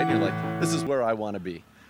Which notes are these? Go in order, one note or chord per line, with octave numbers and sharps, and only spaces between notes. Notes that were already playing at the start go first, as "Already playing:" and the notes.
Already playing: E3 F#5
A2
E3
A2
E3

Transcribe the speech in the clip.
And you're like, this is where I want to be.